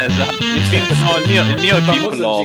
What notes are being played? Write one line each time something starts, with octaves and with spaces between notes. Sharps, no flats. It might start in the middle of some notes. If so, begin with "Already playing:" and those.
F#2
A4
A#3
G2
F4
D2
C5
A2
G4
E3
D#4